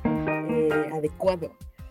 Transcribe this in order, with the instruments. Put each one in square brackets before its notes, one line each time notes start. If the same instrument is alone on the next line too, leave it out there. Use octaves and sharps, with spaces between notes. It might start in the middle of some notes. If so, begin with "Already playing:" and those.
[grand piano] D#3 [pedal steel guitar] A#3
[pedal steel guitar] G4 A#4 D#5
A#3
D#4 G4 A#4 F5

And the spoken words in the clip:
eh, adecuado